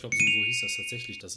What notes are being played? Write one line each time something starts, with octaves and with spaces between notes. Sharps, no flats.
C#7
D#7
F7